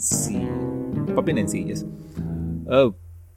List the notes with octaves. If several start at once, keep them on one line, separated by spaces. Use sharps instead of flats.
G1 A#2
C2 B2
A2 D3
G3 B3 C#4
D#3 E3 G#3
A1 E2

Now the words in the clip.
see. Pop in and see. Yes. Oh